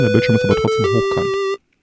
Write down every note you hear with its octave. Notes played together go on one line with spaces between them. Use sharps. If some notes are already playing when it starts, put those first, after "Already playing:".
Already playing: B4
A4
A4
G4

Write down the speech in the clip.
Der Bildschirm ist aber trotzdem hochkant.